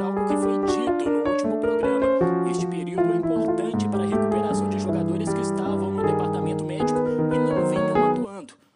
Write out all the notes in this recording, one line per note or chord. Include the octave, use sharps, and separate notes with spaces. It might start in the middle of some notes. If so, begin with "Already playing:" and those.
Already playing: G3
G#4
D4
G4
G4
D4 F#4
F4
D4 A#4
C#5
A3
A#4
C#4 B4
C5
F3 F#4
F3
E3 F4
E4
A3
F4
G#2
G4
A3 G4
G#4
G2
E3
G3
G2
A4
D#3 G#4
D#3
B3 G#4
B4
A#4
D#3
B4
C#5
F#3 C5
C#5
B3 G#4